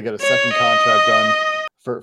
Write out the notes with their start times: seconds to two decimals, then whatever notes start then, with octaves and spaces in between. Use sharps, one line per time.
0.21 C#5
0.54 D#5